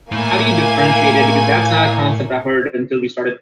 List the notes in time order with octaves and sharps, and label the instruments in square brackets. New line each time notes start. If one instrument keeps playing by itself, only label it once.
[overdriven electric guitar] A2 E4 [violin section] A#3 G#5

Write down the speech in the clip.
How do you differentiate it? Because that's not a concept I heard until we started.